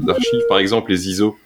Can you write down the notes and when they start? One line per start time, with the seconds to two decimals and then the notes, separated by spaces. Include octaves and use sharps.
0.02 B3
0.08 G4
0.13 C5
0.19 B3
0.25 A#4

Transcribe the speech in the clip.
d'archives. Par exemple, les ISO